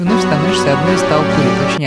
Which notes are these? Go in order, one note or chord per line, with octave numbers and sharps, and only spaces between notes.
G2 F#3 B3 F#4 C#5
G2 F#3 B3 F#4 C#5
A2 F#3 C#4 G4 D5
A2 F#3 C#4 G4 D5